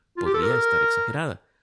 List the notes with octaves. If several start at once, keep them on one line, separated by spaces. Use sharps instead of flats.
F4
G4
A4
A#4